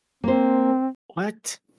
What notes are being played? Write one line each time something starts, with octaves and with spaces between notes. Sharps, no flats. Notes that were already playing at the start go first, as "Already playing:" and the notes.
A#3 C4 C5